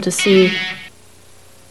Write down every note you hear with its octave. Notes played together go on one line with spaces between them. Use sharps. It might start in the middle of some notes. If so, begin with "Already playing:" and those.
F#4
D#4
E3
A4
F#3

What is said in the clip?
to see.